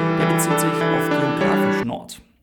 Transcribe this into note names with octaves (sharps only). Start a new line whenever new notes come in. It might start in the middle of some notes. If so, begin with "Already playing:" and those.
Already playing: E3 G3 A4
E3
D4 A4
E3
D4
G3 C#5